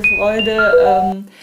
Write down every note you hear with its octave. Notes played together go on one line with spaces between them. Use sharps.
D#7
F7
F6
B4
F#5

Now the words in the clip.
Freude ähm,